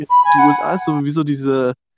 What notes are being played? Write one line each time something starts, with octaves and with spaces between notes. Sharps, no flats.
B5
G#5
F#5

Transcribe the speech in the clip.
die USA ist so wie so diese,